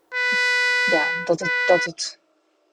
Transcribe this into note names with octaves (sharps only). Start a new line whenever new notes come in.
B4
B4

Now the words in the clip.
ja, dat, het, dat het